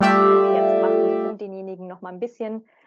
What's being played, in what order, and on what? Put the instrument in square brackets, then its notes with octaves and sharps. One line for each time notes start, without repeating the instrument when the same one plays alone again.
[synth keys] G3 A3 F4 G4 D5 E5